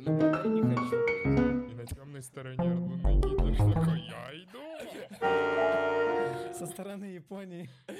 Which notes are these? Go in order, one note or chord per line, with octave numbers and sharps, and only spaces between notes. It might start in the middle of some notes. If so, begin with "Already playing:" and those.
D#3
D#4
E6
A3
B2
C#6
A#4
C#7
C#2
B3
F3
G1
G4
F1
G#2
E3
F#2 D3 G4 A#4
E5 G#5
F4 F#4